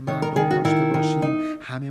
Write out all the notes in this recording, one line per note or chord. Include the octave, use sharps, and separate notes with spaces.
D#3 C#5
A#4
D#3 G#4
F#4
D#3 E4
D#3
D#4